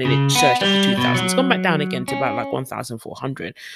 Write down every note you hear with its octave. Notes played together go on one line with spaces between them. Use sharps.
C#3
B3
G3
B2
F#3
C#4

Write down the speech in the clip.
then it surged up to 2,000. It's gone back down again to about like 1,400.